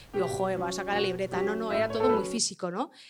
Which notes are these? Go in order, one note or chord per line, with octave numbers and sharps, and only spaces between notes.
B2 G4
F#3 C#4
B2 F#4
F#3 C#4 G4
A2 E5
C#5
A4
F#3 C#4 B4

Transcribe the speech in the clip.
Digo, joder, va a sacar la libreta. No, no, era todo muy físico, ¿no?